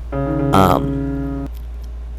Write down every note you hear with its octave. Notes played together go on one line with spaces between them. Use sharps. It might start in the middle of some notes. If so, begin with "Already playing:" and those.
C#3
D#3
C#3